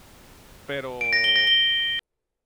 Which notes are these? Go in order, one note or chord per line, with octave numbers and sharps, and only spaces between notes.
D7
A#6
G7
A#6
G7